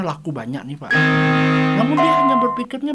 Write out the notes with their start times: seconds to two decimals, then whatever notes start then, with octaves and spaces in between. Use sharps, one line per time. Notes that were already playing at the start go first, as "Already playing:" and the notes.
0.91 D#3 C4 G#6
1.97 E5 F#5 C6